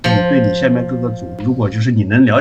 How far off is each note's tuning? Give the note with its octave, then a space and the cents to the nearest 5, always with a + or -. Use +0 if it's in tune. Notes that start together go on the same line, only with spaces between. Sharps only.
F3 +5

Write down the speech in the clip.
你对你下面各个组，如果就是你能了。